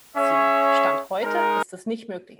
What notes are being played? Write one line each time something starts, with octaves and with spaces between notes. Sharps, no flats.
C#4 G#4 C#5 E5
G#3 D#4 A#4